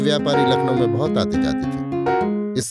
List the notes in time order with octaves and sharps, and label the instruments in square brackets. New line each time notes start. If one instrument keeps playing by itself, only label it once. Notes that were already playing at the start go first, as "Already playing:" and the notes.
Already playing: [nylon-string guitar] G#3
C4
[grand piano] F#4 A#4
[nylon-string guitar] C#3
F4
G#3
C4
C#3
F4
[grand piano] F#4 A#4
[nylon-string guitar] G#3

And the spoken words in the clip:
व्यापारी लखनऊ में बहुत आते जाते थे। इस